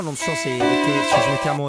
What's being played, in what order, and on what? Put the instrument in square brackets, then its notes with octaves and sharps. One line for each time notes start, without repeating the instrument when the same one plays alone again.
[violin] E4 C#7
[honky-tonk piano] D4 F#4 [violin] E4 C5
[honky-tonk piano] C#5 D5 G5